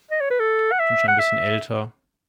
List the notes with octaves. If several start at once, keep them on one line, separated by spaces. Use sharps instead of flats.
D#5
C#5
B4
A4
F#5
E5
F#5
E5